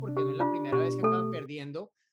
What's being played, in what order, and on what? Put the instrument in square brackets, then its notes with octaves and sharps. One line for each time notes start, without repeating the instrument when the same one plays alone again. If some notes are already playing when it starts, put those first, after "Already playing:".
Already playing: [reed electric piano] C3
D4
[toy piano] G4
[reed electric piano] D4 [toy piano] F4
[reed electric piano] B2 [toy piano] G4
[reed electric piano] A3 [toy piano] A4